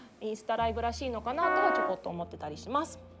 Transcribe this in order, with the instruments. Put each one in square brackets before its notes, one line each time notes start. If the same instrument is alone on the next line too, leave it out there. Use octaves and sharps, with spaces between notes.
[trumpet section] C#4 D#4 F4 [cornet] F#4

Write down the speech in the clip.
インスタライブらしいのかなとはちょこっと思ってたりします。